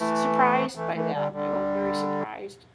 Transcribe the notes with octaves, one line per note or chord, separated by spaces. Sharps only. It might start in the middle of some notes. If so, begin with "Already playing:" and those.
Already playing: E3 A3
E3 A3
E3 A3
D3 G3
D3 G3